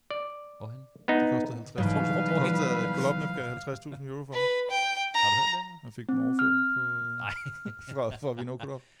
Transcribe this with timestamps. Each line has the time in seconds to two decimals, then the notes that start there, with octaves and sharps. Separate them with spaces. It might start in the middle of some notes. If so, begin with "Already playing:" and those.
0.11 D5
1.08 B3 D#4
1.78 G#2 B2 E3 F#3 G3 B4 F5
4.34 B4
4.71 G5
5.15 A#5
6.09 C4
6.39 F6